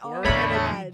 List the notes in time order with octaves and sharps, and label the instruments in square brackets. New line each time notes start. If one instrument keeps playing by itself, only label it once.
[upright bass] E2 A2 [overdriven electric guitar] D3 A3 [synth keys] C#5 B5